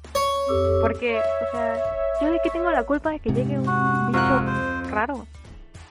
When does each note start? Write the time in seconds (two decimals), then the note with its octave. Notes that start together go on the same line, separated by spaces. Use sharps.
0.15 C#5
0.49 F2 G4 A4
1.08 C#5 E5
3.28 G#2 C3
3.67 F#4
4.13 F2 F#4 A#4 F#6
4.47 C5